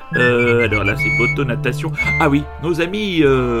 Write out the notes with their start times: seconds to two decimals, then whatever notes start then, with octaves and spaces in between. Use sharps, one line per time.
0.11 E3 G#6
0.19 A6
0.28 A#2
0.39 D7
0.46 A2 C#7
0.59 C7
0.64 G2
0.72 C#7
0.81 G#2 D7
0.92 C#3
0.99 D3 C#7
1.98 C#7
2.04 D3 C7